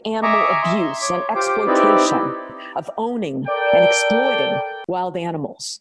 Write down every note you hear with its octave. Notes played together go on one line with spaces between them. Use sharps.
D#5 E5 G#5 A#5 C#6 D6
E5 C6
C#5 D6
F4 G4 C5 G5 D6
C4 D#4 E4 G4 B4 D5
A4 A#4 D5 G5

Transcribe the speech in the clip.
animal abuse and exploitation of owning and exploiting wild animals.